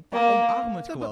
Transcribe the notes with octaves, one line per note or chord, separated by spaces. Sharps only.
A#3